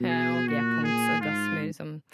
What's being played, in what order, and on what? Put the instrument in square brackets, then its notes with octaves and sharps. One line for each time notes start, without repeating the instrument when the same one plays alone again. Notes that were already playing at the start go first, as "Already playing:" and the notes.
Already playing: [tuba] B2
[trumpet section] G#4
[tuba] A#2 [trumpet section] F#4
[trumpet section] G#4
[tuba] G#2 [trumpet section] F4